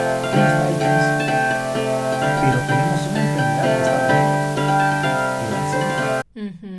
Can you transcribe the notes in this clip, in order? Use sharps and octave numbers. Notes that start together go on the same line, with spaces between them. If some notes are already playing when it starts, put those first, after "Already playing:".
Already playing: C3 F3 A3 D5 G5
F5
D3 F3 A3 G5
D3 A3 G5
A5
C3 A3 G5
D5
C3 A3
G5
D3 G3 F5
G5
G5
D3 G3 G5
D3 G3 A5
G5
C3 F3 A3
G5
D3 G3 G5
D3 G3 F5
G5
A5
G5
C3 G3 F5
D3 G3
C5
D5
F5
C3 A3 G5